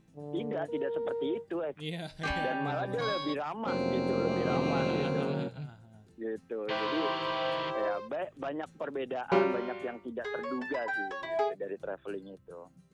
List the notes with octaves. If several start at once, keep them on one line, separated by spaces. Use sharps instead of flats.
D3
A#4
G3 C#4 G4
C#5
F1 F#3 A#3 C4 C#4
D#3 E4 G4 B4 C5
F#3 G3 F4
G#4
C#5
A5
B5
G5
C#5
E4
G#4